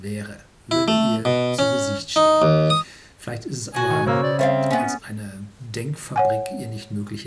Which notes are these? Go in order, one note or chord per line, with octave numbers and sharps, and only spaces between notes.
E4
A3
B2
C#4
D#4
D#2
D#6
B2 F#4 G#5
D#3 C#6
C#3 A#3 C5 C#5 E6
D5
G3 C4 C#5 E5 F5
B3 C#4
C#5 F#5 G#5